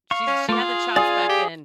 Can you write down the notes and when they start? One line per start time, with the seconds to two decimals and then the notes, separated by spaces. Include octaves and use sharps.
0.11 F5 C#6
0.27 C#4
0.49 A3 F4 D6
0.63 G#4
0.96 G#4 D5 F5 G#5
1.29 G4